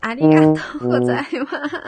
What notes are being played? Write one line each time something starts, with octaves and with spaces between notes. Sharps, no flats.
D#3
B2